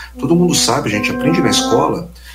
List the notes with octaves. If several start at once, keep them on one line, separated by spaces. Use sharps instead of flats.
B3
B3 C5
C4
F#2